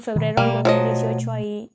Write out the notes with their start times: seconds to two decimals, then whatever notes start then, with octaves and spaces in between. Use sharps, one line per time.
0.16 B2 D#3
0.37 B2 G3 A3 A#3
0.65 F3 F#3 D#5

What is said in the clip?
febrero del 2018 ahí